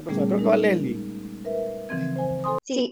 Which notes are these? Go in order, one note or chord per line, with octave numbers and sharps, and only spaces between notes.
A#2 G3 A3 B3 C#4 G#4
G#3 D#4 A#4
A#4 B4 E5
C#3 E3 F3 C4 G#6
C5 G#5
A4 C5 G#5 C6 D#6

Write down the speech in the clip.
persona. Creo que va Leslie. Sí,